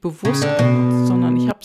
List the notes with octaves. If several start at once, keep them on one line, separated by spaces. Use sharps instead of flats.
C#3
D3
B2